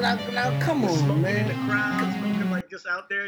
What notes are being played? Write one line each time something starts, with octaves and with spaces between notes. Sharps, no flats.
G2
D5
C#3
C3
C#3
A#2
C4
C4
F#3
G#3
F#3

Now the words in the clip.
now, now, come Was on, smoking in man. the crowd, smoking like just out there.